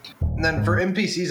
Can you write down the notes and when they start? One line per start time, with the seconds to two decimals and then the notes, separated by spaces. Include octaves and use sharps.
0.22 D#1
0.57 G#2